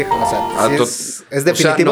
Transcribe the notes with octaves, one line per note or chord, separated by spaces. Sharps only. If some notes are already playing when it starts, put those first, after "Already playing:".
Already playing: G3
A#3 A#5
F5 A5
F4
A#4